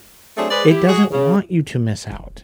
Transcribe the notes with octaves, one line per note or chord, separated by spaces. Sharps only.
F#3 A3 C4 D4 G#4
G#3 G#4 B4 C5 D5
E4 G4
F#4 G#4
C#3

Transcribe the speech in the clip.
It doesn't want you to miss out.